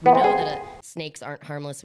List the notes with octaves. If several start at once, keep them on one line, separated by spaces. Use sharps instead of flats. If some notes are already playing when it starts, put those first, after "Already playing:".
B3
C4
G#4